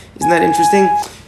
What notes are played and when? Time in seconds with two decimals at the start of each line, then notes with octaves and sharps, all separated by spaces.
0.22 G#5
0.58 G#5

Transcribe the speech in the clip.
Isn't that interesting?